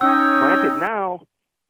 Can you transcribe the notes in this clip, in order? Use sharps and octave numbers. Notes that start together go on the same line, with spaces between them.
C#4 D#4 C#5 G5 E6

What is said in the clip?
planted now